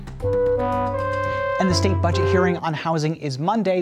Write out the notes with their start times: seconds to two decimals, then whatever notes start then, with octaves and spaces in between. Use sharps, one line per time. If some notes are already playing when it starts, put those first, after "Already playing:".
0.24 G2 B4
0.58 B3 C#5
0.94 C5
1.70 F#2 E4
2.13 G4 C5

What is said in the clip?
And the state budget hearing on housing is Monday.